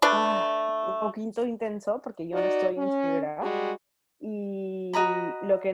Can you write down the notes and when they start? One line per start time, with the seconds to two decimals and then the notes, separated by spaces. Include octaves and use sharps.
0.02 A3 D4 B4 D5
2.32 D#4 F#4 D5
2.76 C#4
3.41 G3 G#3 F#4 G#4
4.93 F#4 D#5 A#5 B5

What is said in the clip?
ah, un poquito intenso porque yo no estoy en fibra. Y lo que